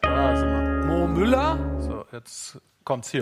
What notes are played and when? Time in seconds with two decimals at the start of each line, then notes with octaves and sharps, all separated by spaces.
0.04 D2 C#4 G#4 D#5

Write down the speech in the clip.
Da sind wir. Mo Müller. So, jetzt kommt's hier.